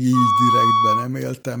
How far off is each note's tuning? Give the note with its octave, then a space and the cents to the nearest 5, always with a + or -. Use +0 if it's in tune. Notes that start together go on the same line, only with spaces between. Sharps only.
C#6 +20